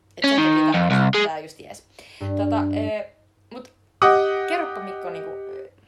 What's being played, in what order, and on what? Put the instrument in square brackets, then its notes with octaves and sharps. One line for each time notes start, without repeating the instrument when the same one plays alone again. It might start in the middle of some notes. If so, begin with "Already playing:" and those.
[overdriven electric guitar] C#4
D#3
F2
C2
G#3
[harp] G2
[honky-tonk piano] G4 D#5 F#5 D6 D#6 F#6